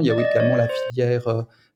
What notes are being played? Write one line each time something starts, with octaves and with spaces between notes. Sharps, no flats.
D5
D#5
D5
C#5
C5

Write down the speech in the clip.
Il y a également la filière